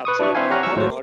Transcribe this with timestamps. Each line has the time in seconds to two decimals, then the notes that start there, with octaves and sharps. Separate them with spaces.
0.05 B4 C#6 D#6
0.19 D4 E4 D5 E5 C#6
0.35 C4 C5 E5 F5 G#5
0.50 G4 C#5 F#5 A#5 C#6 F6
0.63 C#6 E6
0.76 G#1 A2 F#3 C5